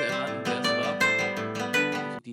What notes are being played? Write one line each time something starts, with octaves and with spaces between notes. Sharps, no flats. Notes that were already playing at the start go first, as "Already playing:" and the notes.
Already playing: C5 D5
G3 C4
A2
G3 B3
A2 D5
G3 B3
A2 C5
G3 B3
A2
G3 B3
D3 B4
G3 B3